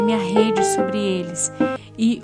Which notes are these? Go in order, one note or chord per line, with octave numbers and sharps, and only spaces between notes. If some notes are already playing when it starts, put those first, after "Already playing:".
Already playing: A#4
A4
G4
C4
C4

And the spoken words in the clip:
minha rede sobre eles e